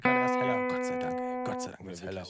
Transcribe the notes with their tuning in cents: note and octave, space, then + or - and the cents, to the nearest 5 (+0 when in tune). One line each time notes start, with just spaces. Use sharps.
B3 +30